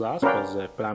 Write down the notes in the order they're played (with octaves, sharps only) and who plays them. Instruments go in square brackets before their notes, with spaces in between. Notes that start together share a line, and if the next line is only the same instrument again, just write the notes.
[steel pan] C#4 A#4 B4 D5 F5 G5